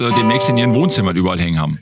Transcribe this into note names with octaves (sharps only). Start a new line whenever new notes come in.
G3 B3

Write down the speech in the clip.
äh, demnächst in ihren Wohnzimmern überall hängen haben.